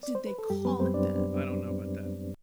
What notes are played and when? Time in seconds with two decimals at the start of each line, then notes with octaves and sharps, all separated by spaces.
0.03 D5
0.15 C5
0.27 B4
0.39 A4
0.50 F#2 G3 G4
0.65 F#3 B3 B4
0.79 F#2 C4 C5
0.94 F#2 D4 D5